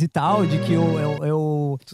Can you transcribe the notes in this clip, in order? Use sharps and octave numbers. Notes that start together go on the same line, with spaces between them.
A#2 G3 C#5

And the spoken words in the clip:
e tal, de que eu, eu, eu